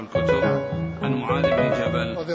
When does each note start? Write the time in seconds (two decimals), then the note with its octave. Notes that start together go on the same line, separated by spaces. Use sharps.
0.15 E2 C#5
0.29 B4
0.42 C#3 G#3 C#5
0.72 E2
1.01 C#3 G#3
1.29 E2 B4
1.44 C#5
1.51 E5
1.57 C#3 G#3 B4 D#5
1.72 C#5 E5
1.86 E2 C#5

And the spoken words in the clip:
الكتب. نعم. عن معاذ بن جبل. رضي